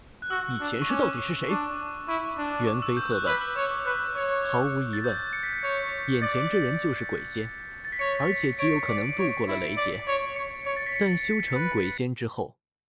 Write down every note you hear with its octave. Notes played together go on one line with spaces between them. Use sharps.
F#6
F#4 E6
D4
C#6
C#4 D6
D4 C#6
E4 C#6
D4
D6
E6
G6
F#6
B4 E6
E6
C#5 D6
D6
B4 F#6
C#5
A6
G6
C#7
B6
A6
C#5 G6
D5 A6
A6
B6
C#5 C#7
B6
B6
C#7
C#5 D7
D5
C#5 D7
E4
D5
C#5
C#5 C#7
C#5
A6
B6
C#7
B4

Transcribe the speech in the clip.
你前世到底是谁？袁飞喝问。毫无疑问，眼前这人就是鬼仙。而且极有可能度过了雷劫，但修成鬼仙之后，